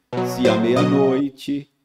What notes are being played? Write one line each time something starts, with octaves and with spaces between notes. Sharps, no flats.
B2 F#3
A2 F#3 C5
B2 F#3 D#5